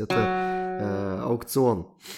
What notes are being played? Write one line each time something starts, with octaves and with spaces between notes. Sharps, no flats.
F#3